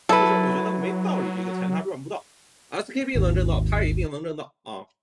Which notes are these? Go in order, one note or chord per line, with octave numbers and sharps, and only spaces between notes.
F#3 E4 A4 B4
G#1 D#2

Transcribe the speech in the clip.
就是我觉得没道理，这个钱他赚不到，SKP 能挣到，他也一定能挣到啊。